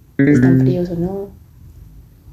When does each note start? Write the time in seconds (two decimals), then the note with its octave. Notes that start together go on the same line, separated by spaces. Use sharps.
0.19 C#3
0.27 D3
0.35 B2
0.43 C3